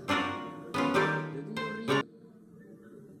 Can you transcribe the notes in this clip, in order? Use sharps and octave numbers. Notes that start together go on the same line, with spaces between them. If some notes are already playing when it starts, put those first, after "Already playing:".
C4 D4 F4 F#4 A#4
B3 C#4 F4
D#3 G3 F4 G4 A4 A#4
C5
C#3 G3 G#3 C#5 D5 A#5